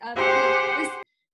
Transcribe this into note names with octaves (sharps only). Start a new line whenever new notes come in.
G4 G#4 C5 F#5 G5